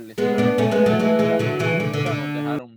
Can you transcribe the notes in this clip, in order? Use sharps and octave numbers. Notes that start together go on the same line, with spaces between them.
G#3 B3
B3 D4
A3 C#4
G#3 B3
F#3 A3
E3 G#3
E3 G#3
D3 F#3
C#3 E3
D3
D3
D3